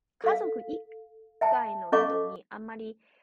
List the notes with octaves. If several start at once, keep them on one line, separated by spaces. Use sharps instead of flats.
A4 F5
E5 G5 A5
C#4 A4 D#5 F5 C#6 D6